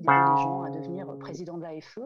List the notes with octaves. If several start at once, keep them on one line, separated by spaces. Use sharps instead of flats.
C#3 C5 F#5 A5